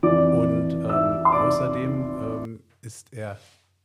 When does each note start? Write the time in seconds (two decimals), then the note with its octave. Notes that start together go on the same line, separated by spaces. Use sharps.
0.03 F2 E3 D5 D6
0.89 E5 E6
1.25 C6
1.32 D5 D6